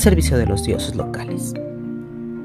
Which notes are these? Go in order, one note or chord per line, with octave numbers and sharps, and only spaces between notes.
D#2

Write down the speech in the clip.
servicio de los dioses locales.